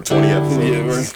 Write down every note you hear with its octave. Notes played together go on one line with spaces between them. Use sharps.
D3 E4 G4